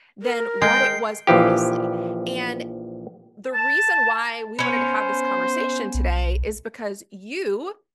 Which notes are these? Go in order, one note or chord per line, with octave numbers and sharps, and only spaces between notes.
A#4
G#3 G5 C7
A#1 E3 F3 G4
A5
B3 C#4 C5
B1